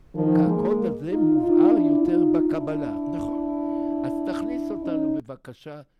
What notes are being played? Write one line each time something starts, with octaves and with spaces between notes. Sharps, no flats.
D#3 F3
G#3 A#3
D#4 F4
D#4 F4
D4 E4
D#4 F4
D4 E4
C#4 D#4